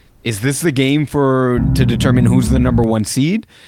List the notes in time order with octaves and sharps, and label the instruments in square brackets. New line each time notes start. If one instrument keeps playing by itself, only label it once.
[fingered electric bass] B1 C3 D#3 E3
B2 G3 G#3
A1 B2 G#3
F#3
C#2 A3
A1